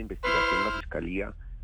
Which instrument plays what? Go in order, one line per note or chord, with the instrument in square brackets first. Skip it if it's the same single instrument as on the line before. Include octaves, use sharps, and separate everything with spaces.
[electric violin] E4 C5 [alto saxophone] B4 [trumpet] C6 [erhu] F6